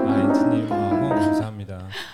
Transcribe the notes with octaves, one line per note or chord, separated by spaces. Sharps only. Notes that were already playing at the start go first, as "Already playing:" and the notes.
Already playing: C4 E4 F#4
C#4
D4
D#4
F4
E4
D#4